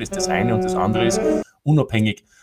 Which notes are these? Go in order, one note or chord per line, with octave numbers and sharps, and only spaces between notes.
G3
F#3
F#3
G3
A3
D#4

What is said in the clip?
Das ist das eine. Und das andere ist, unabhängig